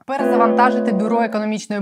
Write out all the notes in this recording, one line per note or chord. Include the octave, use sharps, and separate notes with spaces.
A3 C4 F4 B4 C#5 D#5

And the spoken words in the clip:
перезавантажити бюро економічної